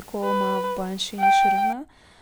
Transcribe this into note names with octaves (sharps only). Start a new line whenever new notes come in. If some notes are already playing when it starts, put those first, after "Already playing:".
B4
G5